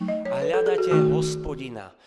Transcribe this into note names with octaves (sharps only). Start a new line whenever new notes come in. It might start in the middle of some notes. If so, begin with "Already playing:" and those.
Already playing: F#3 A3 D#4
D#5
C#5
B4
A4
G#4
F#4
D#3 A3 D#4 F#4